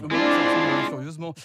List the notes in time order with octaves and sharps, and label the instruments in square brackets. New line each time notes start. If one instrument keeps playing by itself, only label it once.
[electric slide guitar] G#3 F4 [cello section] C4 D4 [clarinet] E4